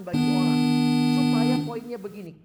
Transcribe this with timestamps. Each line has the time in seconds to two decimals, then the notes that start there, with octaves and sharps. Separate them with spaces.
0.13 D#3 B3 D4